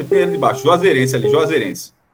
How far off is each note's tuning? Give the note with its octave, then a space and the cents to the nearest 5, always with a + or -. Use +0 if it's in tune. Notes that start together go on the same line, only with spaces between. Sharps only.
G4 +25
G#4 +10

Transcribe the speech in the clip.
primeiro de baixo. Juazeirense ali, Juazeirense.